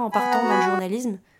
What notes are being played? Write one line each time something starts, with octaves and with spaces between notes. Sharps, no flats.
G#5 B5
B3
F#5 A#5
F#4
G#5 B5